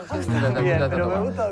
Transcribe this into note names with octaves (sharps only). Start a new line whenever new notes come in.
F#2
A#2
B2
C#3
F#2
F2
F#2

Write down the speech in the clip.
House también, ya está pero me tomado. gusta.